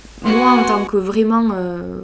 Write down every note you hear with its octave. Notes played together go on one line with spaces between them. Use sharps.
B3 F#4 F#5 G#5 C6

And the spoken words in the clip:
moi, en tant que vraiment